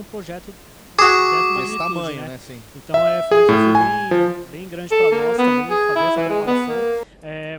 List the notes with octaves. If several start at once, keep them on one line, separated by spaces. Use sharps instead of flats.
F#4 G#4 D6
E5
G#4
A2
G#5
F3
A4
A#3
B3
G#4
E4
E3
G#3
B3
A#3